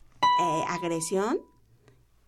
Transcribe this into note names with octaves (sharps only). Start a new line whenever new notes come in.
B5